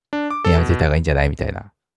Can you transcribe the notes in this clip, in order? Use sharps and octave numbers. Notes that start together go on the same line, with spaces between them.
D4
D6
A4
B2
B2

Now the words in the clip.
やめてた方がいいんじゃないみたいな。